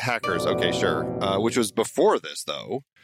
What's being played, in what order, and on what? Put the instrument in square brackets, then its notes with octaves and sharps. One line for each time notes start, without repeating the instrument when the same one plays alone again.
[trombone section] A1 F2 B2 [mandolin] D5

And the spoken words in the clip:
hackers. Okay, sure. Uh, which was before this, though.